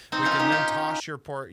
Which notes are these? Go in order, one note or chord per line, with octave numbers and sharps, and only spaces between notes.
C4 D#4
C#4 F4
D#4 G4
C#4 F4